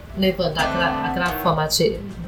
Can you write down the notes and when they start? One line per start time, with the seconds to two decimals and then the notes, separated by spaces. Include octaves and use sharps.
0.13 G4
0.59 D3 A3 B3 C4 D6
1.02 F#5
1.26 D#3 E3 C#5